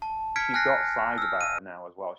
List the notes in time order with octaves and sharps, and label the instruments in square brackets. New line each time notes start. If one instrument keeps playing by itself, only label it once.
[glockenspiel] A5
F6 G#6 B6 C#7 D7
G#5 F6 F#6 A#6 C7
E6 F6
E6 D#7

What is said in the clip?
she's got size about her now as well.